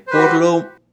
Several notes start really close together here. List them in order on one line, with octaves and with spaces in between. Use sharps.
C5 B4 G4 F#4